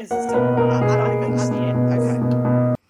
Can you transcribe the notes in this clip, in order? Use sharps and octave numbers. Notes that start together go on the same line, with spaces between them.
A#3 F#5
A#4
B2 B4
B2 A#4
B2 G#4
A#3
B2
B2
B2
A#3
B2
B2